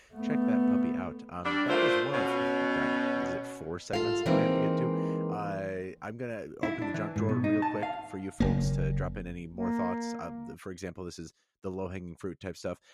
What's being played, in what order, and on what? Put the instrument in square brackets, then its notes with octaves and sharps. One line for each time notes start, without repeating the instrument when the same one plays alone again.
[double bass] A3 B3
[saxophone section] G3 D4
A3 A#3 D4 E4 F4 C5
B2 C#4
[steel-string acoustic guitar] F4 A4 F5
E3 G#3 A#3 C4 D#4
[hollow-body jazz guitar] E4
D4
E3
G#2
B2
D#4
A5
F5
[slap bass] F#1 A#3
[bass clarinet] A#3